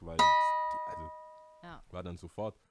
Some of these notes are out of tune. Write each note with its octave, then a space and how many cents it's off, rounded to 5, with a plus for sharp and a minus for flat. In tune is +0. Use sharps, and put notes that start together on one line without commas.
D#5 +0 B5 -20